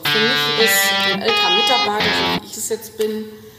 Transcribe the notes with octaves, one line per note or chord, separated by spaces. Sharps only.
D3
G3
G#4
F2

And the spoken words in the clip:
Für mich ist ein älterer Mitarbeiter, so wie ich es jetzt bin,